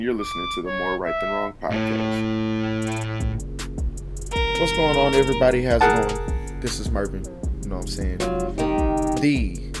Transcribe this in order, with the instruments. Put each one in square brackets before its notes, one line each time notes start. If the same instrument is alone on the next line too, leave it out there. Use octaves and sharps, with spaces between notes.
[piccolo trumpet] D6
C#5
E5
[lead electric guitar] A2 A3
[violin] A#4
[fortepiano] G#4 A#4 F#5 A5
[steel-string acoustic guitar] F#3 [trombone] F4
[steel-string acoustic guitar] D#3 G4 [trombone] D#4